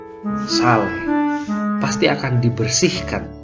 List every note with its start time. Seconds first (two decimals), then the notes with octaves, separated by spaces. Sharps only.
0.23 G#3
0.49 E4
1.06 D4
1.47 G#3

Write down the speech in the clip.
saleh, pasti akan dibersihkan,